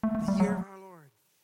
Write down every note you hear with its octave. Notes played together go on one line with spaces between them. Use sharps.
A3
A3
G3
F#3